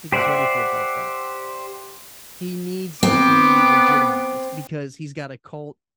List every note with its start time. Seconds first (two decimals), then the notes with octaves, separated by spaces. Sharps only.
0.12 G4 C5 D5 E5 F#5
3.03 B3 C4 D6